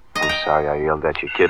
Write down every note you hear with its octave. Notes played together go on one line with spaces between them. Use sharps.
D#5
A#5
G5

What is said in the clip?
I'm sorry I yelled at you, kid.